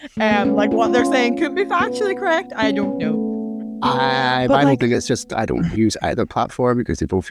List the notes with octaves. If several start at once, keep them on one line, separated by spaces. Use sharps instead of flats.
A3
B3
C#4
C#4
F4
F4
C#4
B3
C#4
B3
A3
B3